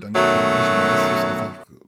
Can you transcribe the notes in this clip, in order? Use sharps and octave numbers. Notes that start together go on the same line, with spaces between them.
F#2 B2 D#3 F#3 A3